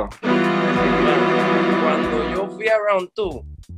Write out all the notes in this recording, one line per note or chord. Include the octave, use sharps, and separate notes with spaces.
E3 F#3 G3 B3 F4 D#5